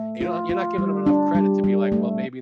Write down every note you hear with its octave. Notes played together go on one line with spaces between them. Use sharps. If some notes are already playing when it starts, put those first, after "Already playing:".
Already playing: A3
F4
F4
G3
D4
G3
G3
A3